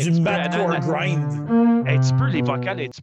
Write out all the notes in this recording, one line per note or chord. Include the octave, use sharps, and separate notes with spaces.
F3
D3
A#3
C3
B2